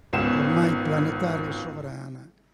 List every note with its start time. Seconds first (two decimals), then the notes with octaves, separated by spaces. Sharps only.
0.13 G#1 C#2 B2 B3 C#4 E7